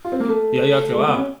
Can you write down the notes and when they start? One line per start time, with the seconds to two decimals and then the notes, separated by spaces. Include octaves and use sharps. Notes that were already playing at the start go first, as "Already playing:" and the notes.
0.05 F4
0.12 C4
0.20 A#3
0.29 A3
0.92 G#3
1.01 A3
1.08 B3
1.16 C#4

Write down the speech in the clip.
Ja, ja, klar.